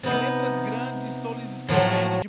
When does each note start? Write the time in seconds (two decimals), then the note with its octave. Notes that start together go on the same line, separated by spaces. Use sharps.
0.03 C3 B3 D#4
1.68 A2 F3 F#3 A3